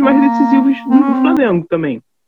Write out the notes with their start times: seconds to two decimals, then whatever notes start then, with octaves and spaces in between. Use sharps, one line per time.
0.02 A#3
0.90 C4
1.01 C#4
1.13 C4